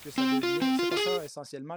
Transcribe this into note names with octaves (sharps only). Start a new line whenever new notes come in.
C4
F4
C4
F4
F4
G#4